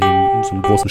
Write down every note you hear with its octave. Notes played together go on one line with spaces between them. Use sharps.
G4
G4